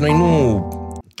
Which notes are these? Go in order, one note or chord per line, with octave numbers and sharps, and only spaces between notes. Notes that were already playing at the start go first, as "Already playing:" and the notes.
Already playing: E2
A#3 A5 C6
G3